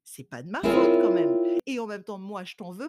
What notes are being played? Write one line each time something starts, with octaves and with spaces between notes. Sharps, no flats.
C4 E4 F4 G#4 A#4 C#5